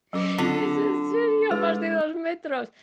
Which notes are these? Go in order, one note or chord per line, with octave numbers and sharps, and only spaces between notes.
F#3 C#4 D6
D3 C4 F4
G#3 G#4 B4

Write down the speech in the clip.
en serio, más de dos metros.